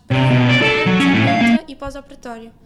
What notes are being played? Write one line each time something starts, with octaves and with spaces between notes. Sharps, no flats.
C3
B2
D5
A4
F#3
C#4
A2
F5
A#3